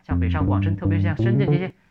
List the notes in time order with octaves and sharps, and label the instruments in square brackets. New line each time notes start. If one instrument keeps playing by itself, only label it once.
[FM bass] F2
F#2
G2
G2
A2
A#2
C#3
D3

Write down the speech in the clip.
像北上广深，特别是像深圳这些